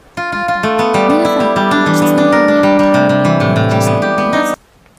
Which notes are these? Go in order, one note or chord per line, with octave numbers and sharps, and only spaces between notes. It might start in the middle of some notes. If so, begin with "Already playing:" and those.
F4
F4
F4
A3
B3
G3
G3
E4
G3
G3
D4
E3
B3
D4
A#4
D4
G3
G3
C3
C3
E3
A2
A2
G3
B3
G4
B3
D#4